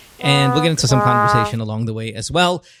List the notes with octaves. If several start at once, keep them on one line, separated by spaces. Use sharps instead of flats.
B3
G#3